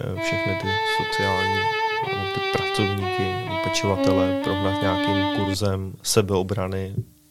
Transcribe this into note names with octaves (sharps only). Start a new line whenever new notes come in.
E4
A4
A4
G4
F#4
E4
C#4
D4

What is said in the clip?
všechny ty sociální nebo ty pracovníky nebo pečovatele prohnat nějakým kurzem sebeobrany?